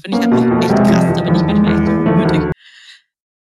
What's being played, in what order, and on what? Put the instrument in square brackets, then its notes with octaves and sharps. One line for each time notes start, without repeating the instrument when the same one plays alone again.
[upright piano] A#3 [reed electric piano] B3 C#4
[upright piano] B2
F2
[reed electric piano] A3
[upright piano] C3 [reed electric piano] F#3 G#3
[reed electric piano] G#3
[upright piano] F2 [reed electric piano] F3 G3
[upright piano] F2 [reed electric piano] E3 F#3
[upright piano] E2 [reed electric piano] D#3 F3
[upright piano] G#3
E2
E2
[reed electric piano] D#3 F3 [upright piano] A3
[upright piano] D2 [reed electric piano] D#3 F3